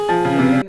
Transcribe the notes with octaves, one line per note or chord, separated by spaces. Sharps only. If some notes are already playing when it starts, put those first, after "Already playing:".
Already playing: G#4
F3
C#3
C3